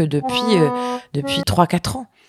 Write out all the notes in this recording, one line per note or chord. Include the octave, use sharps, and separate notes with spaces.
C4
B3
C#4